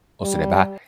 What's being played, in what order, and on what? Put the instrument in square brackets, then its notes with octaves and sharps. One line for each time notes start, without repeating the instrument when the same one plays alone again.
[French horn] G3